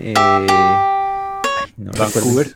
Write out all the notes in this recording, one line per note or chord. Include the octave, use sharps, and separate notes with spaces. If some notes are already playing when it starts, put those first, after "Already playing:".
G4 E5
G4
C#5